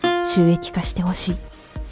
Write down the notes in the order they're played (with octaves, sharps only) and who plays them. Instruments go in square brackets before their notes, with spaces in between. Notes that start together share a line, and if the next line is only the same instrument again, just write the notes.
[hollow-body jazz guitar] F4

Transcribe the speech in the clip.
収益化してほしい。